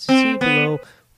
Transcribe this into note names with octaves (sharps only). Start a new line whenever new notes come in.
C4
B3